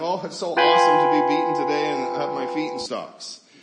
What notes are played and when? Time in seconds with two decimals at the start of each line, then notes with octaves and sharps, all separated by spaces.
0.57 F4 B4 G5 G#5 B5 C6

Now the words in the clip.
oh, it's so awesome to be beaten today and have my feet in stocks.